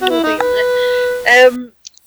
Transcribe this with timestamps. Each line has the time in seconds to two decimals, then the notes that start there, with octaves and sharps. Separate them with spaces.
0.02 F#4
0.10 E4
0.24 D#4
0.39 B4